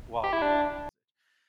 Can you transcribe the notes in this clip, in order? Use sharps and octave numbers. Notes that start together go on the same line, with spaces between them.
G4
E4
D4